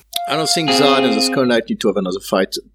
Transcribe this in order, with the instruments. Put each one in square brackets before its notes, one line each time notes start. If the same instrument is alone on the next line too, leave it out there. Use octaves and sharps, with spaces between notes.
[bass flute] F5
[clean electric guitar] C4 G#4